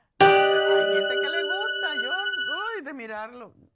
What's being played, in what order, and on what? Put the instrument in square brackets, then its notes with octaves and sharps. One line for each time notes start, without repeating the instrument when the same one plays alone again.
[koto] G4 [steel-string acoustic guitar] D5 D#5 [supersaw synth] F#6